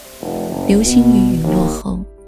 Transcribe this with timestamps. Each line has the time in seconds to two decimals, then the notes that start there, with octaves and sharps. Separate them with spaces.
0.20 F1
0.50 F#1
0.85 B2
1.44 D#2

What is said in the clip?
流星雨陨落后，